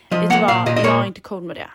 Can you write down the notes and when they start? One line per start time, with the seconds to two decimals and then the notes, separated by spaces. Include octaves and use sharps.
0.11 F3 D#5
0.30 A#3 F#5
0.48 A#2 F5
0.66 A#2 D#5
0.76 D#5
0.84 A#3 C#5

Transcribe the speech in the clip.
Vet du vad, jag är inte cool med det.